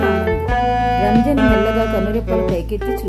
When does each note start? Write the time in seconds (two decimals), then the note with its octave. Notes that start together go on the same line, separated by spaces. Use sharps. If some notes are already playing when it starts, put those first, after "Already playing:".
Already playing: A3
0.48 B3
1.38 A3
2.27 F#3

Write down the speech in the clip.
ఆనంద్. రంజన్ మెల్లగా కనురెప్పలు పైకెత్తి